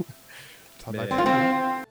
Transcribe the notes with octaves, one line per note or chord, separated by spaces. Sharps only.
C4
F4
C4